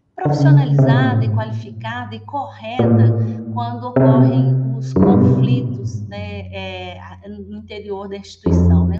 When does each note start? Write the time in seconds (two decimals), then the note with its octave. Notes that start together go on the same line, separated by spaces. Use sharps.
0.25 D3
0.38 C#3
0.52 D3
0.65 C#3
0.79 C3
0.92 A#2
1.05 A2
1.18 G#2
1.31 A2
1.49 A#2
1.67 A2
1.76 G2
1.85 G#2
2.79 A#2
2.90 A2
3.96 C3
4.11 B2
4.25 C3
4.96 F#2
5.02 G2
5.16 B2
5.29 C3
5.42 B2
5.56 A#2
5.68 G2
5.82 G#2
5.95 G2
6.09 F#2
7.15 F2
8.46 F2